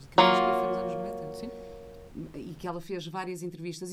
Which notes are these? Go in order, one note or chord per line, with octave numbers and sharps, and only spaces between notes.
F#3 A#3 F4